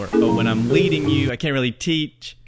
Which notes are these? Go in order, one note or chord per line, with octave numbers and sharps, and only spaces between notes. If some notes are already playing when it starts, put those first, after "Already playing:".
A#3 C#4 E4 G#4 A4
B2 F#3 A#5
D3 G4 G#4
G2 B2 D#4